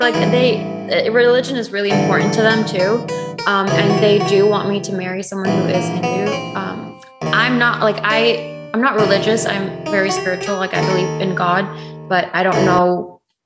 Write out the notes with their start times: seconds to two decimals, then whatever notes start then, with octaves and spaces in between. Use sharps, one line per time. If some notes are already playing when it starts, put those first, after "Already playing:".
0.01 D#4
0.14 A1 G2 E3 E4
1.90 A1 G2 D3 A4
2.20 A4
2.50 A#4
2.79 A#4
3.09 B4
3.39 A#4
3.67 C#2 C3 E3 G#4
3.90 F#4
3.97 G4
4.20 F#4
4.26 G4
5.45 A#1 G#2 E3
5.74 A#3
6.03 B3
6.26 C#4
6.32 C4
7.22 D#2 D#3
8.10 D4
8.98 F2 C3 D#3
9.86 D#4
10.09 F#4
10.17 G4
10.41 G4
10.46 G#4
10.75 D#3 A4
10.79 D#2 A#4
10.90 A4
12.52 E2 C#3 E3 A4